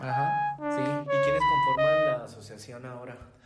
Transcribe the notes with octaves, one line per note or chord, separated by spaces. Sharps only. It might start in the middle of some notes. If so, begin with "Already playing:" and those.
G#5
D4
C#5
B5
D#5